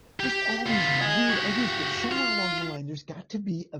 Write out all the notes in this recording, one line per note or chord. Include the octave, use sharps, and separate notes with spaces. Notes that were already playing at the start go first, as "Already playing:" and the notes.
G4
B3 F4
D#5 G#5
F#4 G4
F4